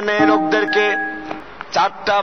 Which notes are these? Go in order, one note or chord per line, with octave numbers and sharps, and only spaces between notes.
D#4 G5
G5 G#6